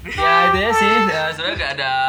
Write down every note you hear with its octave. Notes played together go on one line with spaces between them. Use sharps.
G4
A4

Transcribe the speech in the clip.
ya itu ya sih ya, sebenarnya nggak ada